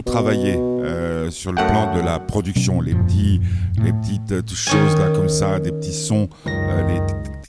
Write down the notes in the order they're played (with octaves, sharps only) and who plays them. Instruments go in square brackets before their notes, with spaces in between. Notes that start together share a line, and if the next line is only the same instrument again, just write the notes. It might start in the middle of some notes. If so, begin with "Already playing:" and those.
[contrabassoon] B2
[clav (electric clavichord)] F#2 A3 G5 [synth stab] F#5
[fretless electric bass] B2 F#3 C#4
E1 F#2 A#2 F3
A2
[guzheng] D#3 C#4 G#5
[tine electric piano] C#2 A#6 [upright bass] F#2 [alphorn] D#3